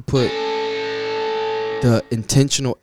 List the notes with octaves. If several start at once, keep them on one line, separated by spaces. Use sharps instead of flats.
C#4 A4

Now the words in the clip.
put the intentional